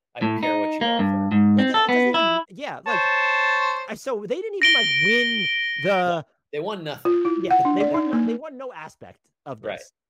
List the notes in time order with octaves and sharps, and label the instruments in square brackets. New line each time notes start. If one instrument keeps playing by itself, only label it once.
[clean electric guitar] A2
D#4
A#3
G2
G#2
C4
A4
B3
E4
[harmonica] C5 C#5 A5
[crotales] A#6 D7 G7
[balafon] F4
E4
F#5
D4
D5
D#4
A#3